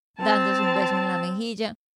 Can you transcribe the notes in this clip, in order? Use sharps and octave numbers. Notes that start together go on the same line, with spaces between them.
C4 A5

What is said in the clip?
dándose un beso en la mejilla.